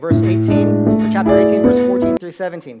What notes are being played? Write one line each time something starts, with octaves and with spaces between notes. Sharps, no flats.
A2
G#3 D4
A3
E4 G#4 D5
B3
E4